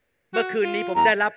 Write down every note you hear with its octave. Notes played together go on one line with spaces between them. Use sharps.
F#4
F4
E2 A#5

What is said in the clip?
เมื่อคืนนี้ผมได้รับ